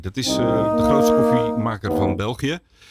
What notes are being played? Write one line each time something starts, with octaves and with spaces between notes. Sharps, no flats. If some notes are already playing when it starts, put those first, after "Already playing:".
C2 C4 D#4
A#3
D#2 B3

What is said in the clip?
Dat is eh, de grootste koffiemaker van België.